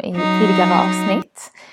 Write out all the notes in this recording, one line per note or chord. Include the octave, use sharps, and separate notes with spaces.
F#3 D#4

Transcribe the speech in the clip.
i tidigare avsnitt,